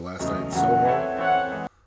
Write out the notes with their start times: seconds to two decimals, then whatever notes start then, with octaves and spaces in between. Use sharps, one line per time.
0.19 E2 C#3 F#3 A3 D#5
0.52 E2 C#3 F#3 A3 F#5
0.85 E3 C4 E4 A4 C#5
1.18 E3 C4 E4 A4 C#5 F#5
1.52 E3 G#3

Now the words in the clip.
Last Night in Soho,